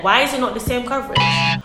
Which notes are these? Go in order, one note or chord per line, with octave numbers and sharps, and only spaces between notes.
C3 G3 G#5 B5